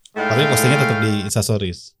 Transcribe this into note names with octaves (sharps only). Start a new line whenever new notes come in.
A2 G#3 A3 D#4 F5 G5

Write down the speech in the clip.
Tapi postingnya tetap di Insta Stories.